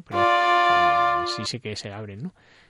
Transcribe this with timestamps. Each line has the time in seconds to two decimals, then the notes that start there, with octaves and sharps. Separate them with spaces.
0.13 F4 D5